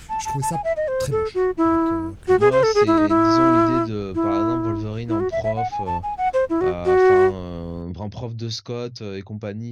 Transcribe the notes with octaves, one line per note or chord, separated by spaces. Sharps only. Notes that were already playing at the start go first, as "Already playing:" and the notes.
A5
A5
A5
G#5
E5
D#5
C5
A4
F#4
E4
F#4
G#4
C5
A4
G#4
E4
D#4
E4
E4
E4
F#4
E5
E5
F#5
G#5
A5
G#5
F#5
C5
E4
F#4
F#4